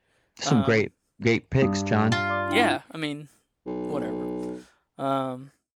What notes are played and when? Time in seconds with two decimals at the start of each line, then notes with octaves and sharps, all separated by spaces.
1.62 G2 D#6
2.12 F4
2.29 D5 C6 D6
2.47 D4 E4 G5
3.66 B1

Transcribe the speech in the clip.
Some Uh, great great picks, John. Yeah, I mean, whatever. Um,